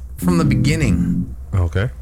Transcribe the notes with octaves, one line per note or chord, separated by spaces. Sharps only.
F2
A1 G#2
B1 F2 A2